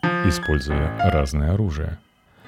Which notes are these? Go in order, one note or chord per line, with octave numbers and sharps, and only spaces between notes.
F3
G#6
A1
F5